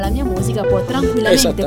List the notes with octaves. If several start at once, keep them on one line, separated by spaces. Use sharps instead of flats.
C2
F#4
B2
B4
F3
A4
G#6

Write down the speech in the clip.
la mia musica può tranquillamente